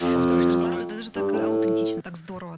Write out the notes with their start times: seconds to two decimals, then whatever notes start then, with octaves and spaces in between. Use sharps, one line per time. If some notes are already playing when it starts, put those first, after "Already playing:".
Already playing: F2
1.16 G2
1.33 A2